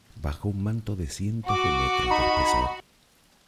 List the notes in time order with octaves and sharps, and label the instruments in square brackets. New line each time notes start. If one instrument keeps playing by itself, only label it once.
[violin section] F#4 [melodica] D6
[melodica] D#4 B5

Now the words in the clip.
bajo un manto de cientos de metros de espesor.